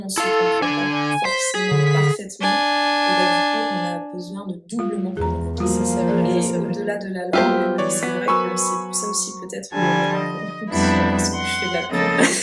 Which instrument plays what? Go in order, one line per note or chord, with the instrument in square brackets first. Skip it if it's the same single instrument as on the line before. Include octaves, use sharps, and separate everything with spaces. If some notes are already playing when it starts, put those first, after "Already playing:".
[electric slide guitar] E4 F5 [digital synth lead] A4
[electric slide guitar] D3 D4 [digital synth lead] G#5
[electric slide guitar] C5 [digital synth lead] B6
[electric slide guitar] G#4
[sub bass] D3
[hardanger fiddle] D4 G#5
[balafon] G#3 F4
[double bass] E2 [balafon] G#4 A#5
[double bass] F3 A#3 [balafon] G3 F4 F#4
[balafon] G#4 D5
[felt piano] F#3 G3 B3 [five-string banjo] F4 G4 C5 [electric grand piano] E5 E6
[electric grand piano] E3 C#5 D5
[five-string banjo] B3 [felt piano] B6
[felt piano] F#3 A#4 C5 [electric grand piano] G#5 B5 E6 [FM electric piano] C#6
[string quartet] D3 F3 G3 G#5 A5
D#5
F2 G3 B3 D4 E4
F#5 C6
C#3 F3 A#3 A4 D#5 A6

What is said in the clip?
on ne se comprend pas forcément parfaitement, et bah, du coup, on a besoin de doublement communiquer. Ça, c'est vrai. Et au-delà de la langue, euh, c'est vrai que c'est pour ça aussi peut-être que le couple. J'ai l'impression que je fais de la pub pour le